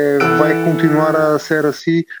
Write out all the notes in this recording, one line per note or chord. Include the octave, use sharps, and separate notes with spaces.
E3 A4 F#5 E6 F#6 D7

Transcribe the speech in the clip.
vai continuar a ser assim